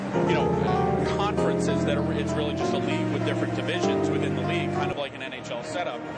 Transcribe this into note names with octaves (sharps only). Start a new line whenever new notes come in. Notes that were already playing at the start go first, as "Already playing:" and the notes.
E2 C#3 F3 G#3 A#4
A4
G#4
A4
F#4
G4
D#4
F2 C3 F3 G#3 D#4
E4
D#4
E4
A#2 F#3 F4
D#4
E4
F4
G2 D3 G3 E4
F4
F#4